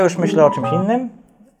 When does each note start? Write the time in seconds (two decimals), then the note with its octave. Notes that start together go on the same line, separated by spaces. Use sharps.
0.19 G3 G#3 A#3 D#4 G4 G#4
0.44 A#5 B5
0.61 B2 A#3 C#5 G5 D#6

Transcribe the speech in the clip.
już myślę o czymś innym,